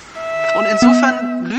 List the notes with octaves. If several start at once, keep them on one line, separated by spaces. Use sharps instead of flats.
E5
B3